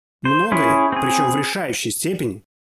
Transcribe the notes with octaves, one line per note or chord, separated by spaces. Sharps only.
C5
C#4 E4 G#4
C4 G#4